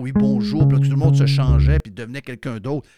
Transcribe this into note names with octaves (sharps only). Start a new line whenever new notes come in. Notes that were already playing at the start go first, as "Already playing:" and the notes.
G#3
C#3
C#3
C#2